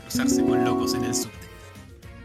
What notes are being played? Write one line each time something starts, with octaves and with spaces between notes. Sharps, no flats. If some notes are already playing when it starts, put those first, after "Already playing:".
B3
C#4
F#4
E4
F#4